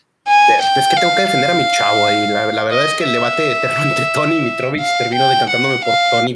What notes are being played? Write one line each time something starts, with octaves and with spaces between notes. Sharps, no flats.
G#5
G5
F5
F5
D#5
E5
F5
G5
F#5
F5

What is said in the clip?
Es que tengo que defender a mi chavo ahí. La, verdad es que el debate eterno entre Tony y Mitrovic termino decantándome por Tony